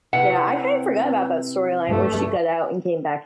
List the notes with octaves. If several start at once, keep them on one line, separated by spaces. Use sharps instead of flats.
C3 E3 F#5
G2 A3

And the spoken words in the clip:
Yeah, I kind of forgot about that storyline where she got out and came back